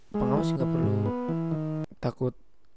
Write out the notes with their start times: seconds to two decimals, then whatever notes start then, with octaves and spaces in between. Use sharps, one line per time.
0.14 G#3
0.37 E3
0.60 E3
0.83 G#2
1.06 B3
1.29 E3
1.51 D#3